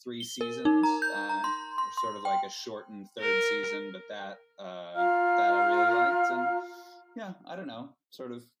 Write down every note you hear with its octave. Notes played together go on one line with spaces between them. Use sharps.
G7
A#4
D#4
A#5
G6
A#5
C6
C6
C6
G5
A#4
F4 F5 A#5 F6